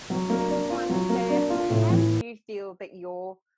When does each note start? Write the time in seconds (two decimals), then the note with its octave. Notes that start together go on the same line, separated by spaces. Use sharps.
0.10 F#3
0.30 A#3
0.50 D4
0.70 F4
0.90 F#3
1.09 A#3
1.30 D4
1.50 F4
1.70 A2
1.90 E3